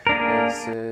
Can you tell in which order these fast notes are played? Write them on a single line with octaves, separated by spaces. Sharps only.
A#4 D4 A#3 G#4